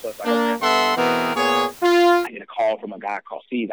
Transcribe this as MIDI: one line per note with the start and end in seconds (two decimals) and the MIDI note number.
0.24 0.53 58
0.24 0.53 62
0.61 0.96 43
0.61 0.96 59
0.61 0.96 69
0.61 0.96 76
0.61 0.96 78
0.61 0.96 84
0.97 1.32 47
0.97 1.32 52
0.97 1.32 59
0.97 1.32 60
0.97 1.32 68
0.97 1.32 70
1.35 1.65 46
1.35 1.65 59
1.35 1.65 68
1.35 1.65 73
1.82 2.21 65